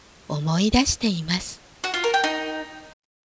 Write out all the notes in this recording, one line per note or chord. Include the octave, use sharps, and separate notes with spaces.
F#4
F4
A#4
G5
D#4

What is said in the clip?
思い出しています。